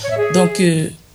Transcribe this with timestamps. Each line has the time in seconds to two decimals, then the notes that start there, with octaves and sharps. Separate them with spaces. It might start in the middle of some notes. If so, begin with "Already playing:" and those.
0.03 C#5
0.10 E5
0.17 G#4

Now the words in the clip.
Donc, euh,